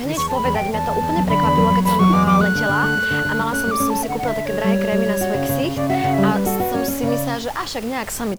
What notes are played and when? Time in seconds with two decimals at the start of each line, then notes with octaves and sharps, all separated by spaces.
0.17 E2 C#6
0.29 A5
0.32 E2
0.36 B5
0.45 E2
0.55 E2 G5
0.73 E2 A5
0.88 E2
1.01 E2
1.16 F#3
1.29 D3 B5
1.43 E2
1.56 F#3
1.70 F#3
1.85 E2 B5
1.99 F#3 C#6
2.13 E2 D6
2.27 F#3 D6
2.40 A3 F#6
2.55 D3
2.69 D3
2.83 A3
2.97 A3
3.11 D3
3.25 D3
3.39 A3
3.53 C#4 F#6
3.67 A3 D6
3.80 C#4
3.90 A3 A5
4.03 E5
4.08 D3 F#5
4.19 F#5
4.23 D3
4.27 E5
4.36 D3
4.46 A3 C#5
4.64 G3
4.78 G3
4.92 G3
5.06 G3
5.21 F#4
5.34 C#3
5.49 C#3
5.63 C#3
5.76 C#3 D5
5.88 F#4 E5
5.95 F#5
6.04 C#3
6.13 G3 E5
6.26 A4
6.32 G3 B4
6.46 F#4 A4
6.60 F#4 B4
6.74 C#4 C#5
6.88 C#4
7.03 C#3 D5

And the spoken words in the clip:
hneď povedať, mňa to úplne prekvapilo, keď som uh, letela a mala som, som si kúpila také drahé krémy na svoj ksicht a som si myslela, že až ak nejak sa mi